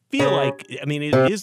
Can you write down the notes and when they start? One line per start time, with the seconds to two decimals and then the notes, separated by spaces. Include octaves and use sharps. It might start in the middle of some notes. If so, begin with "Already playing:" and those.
0.19 C#3
1.13 C3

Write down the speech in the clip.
feel like I mean is